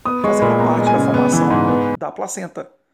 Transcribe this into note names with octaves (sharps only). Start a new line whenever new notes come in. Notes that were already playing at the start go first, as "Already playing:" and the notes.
B3 D#6
G#3 C#6
A#2 B5
B3 A#5
G#3
G#5
C#3
B3
E3
G#2
B3